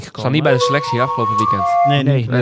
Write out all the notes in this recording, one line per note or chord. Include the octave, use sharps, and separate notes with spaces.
B4
C#6
A#5
C#6
C#6
D6
F5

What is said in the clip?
gekomen. staan niet bij de selectie afgelopen weekend. Nee, Nee, nee.